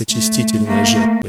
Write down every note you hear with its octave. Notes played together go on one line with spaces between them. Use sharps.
A3
A3 A#3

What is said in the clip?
очистительная жертва,